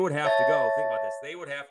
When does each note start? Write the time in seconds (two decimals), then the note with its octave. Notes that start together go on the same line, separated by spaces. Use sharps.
0.25 C#5 E5 A5 G#6 A6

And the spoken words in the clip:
would have to go, think about this, they would have